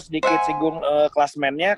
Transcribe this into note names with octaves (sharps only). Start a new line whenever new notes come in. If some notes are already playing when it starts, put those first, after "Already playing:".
C5 E5 F#5 G#5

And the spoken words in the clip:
sedikit singgung eh, klasmennya.